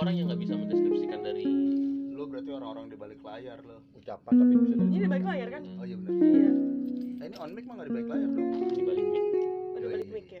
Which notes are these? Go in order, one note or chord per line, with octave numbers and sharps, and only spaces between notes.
F3
G#3
D#4
F4
G#4
F#4
C#4
B3
A#3
F#3
F#3
F4
D#4
C#4
B3
A#3
C#4
F4
F#4
F#4
G#4
G#4
F#4